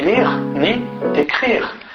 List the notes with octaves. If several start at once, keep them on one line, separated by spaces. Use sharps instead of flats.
C#3 G#3 B3
F#3 B3 E4 A4 C#5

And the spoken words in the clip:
lire ni écrire.